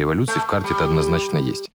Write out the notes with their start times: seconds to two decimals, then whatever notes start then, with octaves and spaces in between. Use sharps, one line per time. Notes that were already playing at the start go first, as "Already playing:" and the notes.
0.28 A3
0.64 G3